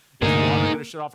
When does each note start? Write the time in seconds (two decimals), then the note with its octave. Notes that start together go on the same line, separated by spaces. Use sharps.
0.22 D2 G2 C3 A#3 D4 D#4 G#4